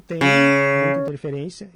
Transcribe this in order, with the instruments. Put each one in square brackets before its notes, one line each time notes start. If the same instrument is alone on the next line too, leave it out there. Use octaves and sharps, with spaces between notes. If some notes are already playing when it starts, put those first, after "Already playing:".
[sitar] C#3